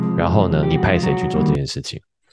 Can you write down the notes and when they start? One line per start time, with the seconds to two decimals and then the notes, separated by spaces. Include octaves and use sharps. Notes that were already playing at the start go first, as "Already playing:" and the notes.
Already playing: C3 F3 G#3
0.63 G4
0.76 F#4
0.90 F4
1.03 F#3 F#4
1.34 D#3 G3 A#3